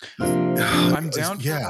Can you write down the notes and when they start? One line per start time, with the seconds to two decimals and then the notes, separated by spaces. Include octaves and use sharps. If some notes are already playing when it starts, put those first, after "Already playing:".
0.20 C3 F3 A#3 D4 F4
0.70 C3 F3 A#3 D4